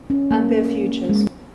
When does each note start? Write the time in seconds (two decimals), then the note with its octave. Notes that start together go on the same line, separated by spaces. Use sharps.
0.10 C#4
0.31 A#3
1.09 G#3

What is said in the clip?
and their futures,